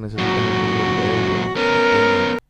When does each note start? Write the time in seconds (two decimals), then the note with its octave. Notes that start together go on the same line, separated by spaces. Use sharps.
0.18 F#2 A#2 F#4
1.57 B3 C#4 A#4